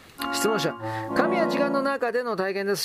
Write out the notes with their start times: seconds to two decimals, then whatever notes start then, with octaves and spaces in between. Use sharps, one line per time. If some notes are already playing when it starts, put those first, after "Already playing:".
0.19 A#3 C#4 F4 F6
0.79 A2
1.08 E3 F#3 G3 A3 C#4 F4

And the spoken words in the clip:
質問者。神は時間の中での体験です。